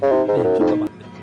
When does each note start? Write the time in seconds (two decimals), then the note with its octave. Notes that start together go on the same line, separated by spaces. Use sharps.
0.02 C#3
0.11 C3 D#4
0.28 G#2
0.37 F2
0.44 F#2
0.60 F2 D#4